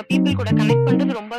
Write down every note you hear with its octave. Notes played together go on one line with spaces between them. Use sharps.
F#3 C4 D#4
G2
D#3 A3 D4
C3 A#4
F#3 C4 D#4